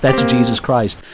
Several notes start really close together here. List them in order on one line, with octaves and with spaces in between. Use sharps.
G4 C4 A#3